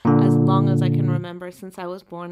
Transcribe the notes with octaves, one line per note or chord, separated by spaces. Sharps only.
A#2 D3